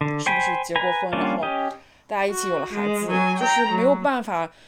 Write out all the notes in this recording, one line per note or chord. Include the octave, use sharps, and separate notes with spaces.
D3
C5 G5 G#5 B5
B4 G#5 A#5
G3 A#3 C#4 D4 F4
C#4 G4 D#5
F#4
G#3
F#3 G#5
G5 A#5
F#3